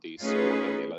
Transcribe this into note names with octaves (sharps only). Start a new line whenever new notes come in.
A3 C#4 D#4 F4 G#4 B4